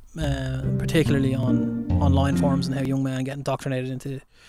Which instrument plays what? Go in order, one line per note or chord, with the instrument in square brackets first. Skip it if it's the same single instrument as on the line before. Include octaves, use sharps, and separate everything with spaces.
[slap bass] C2
C3 G3
A#2
A#3 D4
F2
F3 C4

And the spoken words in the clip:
uh, particularly on online forums and how young men get indoctrinated into